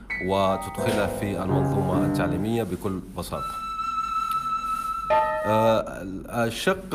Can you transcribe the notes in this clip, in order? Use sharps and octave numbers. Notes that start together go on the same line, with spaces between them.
B6 C#7
G5 A#5 D#6
G#1 B3 C5 E5 A#5
C#2 C#3 G#3 G4 G#5
C#2 G2 D3
E6
D#5 A5